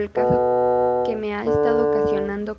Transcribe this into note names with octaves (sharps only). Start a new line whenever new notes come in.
B2
D3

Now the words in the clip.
el caso que me ha estado ocasionando